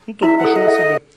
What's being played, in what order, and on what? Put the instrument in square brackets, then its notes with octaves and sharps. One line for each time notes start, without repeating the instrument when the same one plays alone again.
[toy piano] E4 [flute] E5
[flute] F#5
[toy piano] A4
[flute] D#5
[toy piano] E5
[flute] D#5